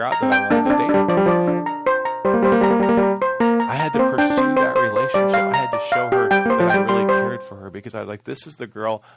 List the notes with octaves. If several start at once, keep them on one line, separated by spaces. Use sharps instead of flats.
A#5
C4
G5
A#3 D4
C4
D4
D4
G3
F3 D5
G3
F3 D5
D4
A#5
C5
A#5
G3 C5
A#3
G3 C5
A#3
G3 A#5
A#3
G3 A#5
A#3
G3
A#5
C5
A#3 A#5
A#5
A#5
A#3
C4 C5
D4 G5
D4
C4 C5
C5
C5
C5
G3 D5
F5
A#5
D5
F5
G4
G3 G5
A#3
C5
F3
G3 G5
G3 C6
C5